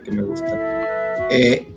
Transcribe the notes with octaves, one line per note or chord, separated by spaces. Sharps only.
E4
E5
A4
B4
F#4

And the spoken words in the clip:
que me gustan. Eh,